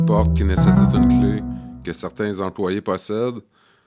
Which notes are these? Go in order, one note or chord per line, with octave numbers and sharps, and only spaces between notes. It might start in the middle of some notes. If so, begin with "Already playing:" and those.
Already playing: E3
D#2
C2 C3 E3
F#3
G3
C2 C3 B3